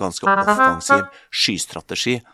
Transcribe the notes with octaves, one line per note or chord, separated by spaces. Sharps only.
G3
G3
G#3
C4
C#4